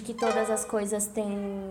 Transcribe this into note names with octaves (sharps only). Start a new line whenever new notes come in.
B4 D#5 G5 C6